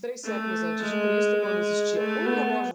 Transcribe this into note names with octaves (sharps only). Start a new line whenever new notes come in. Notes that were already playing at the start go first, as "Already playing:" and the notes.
A3
G#3
G#3
A3
B3